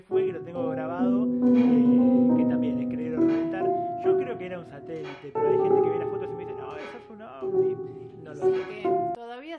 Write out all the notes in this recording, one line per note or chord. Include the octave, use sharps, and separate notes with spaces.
F#4
C4
B3
B3
A#3
B3
B3
C4
B3
D#4
E4
F4
F#4
A4
G#4
G4
G#4
G4
F#4
F#4
F4